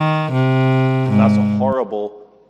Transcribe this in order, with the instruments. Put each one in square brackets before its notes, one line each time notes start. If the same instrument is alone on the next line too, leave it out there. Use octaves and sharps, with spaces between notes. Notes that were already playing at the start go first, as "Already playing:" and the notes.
Already playing: [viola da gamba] D#3
C3
G#2